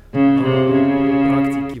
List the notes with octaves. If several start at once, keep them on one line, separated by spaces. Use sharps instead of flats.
C#3
C3
C#3